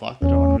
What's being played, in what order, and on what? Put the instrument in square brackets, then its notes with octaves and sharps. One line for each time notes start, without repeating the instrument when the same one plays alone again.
[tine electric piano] E2 [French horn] C#4